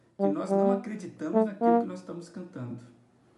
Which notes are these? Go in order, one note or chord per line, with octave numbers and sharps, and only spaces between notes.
G3
G3
A3
A#3